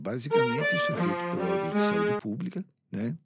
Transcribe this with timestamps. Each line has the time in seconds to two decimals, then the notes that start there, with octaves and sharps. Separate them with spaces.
0.32 A#4
0.61 D5
0.95 F3
1.38 G3
1.74 G#3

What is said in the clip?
Basicamente, isso é feito por órgãos de saúde pública, né?